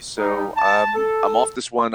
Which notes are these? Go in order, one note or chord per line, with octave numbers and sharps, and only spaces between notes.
G3 D#4
A5
A4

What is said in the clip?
So um, I'm off this one.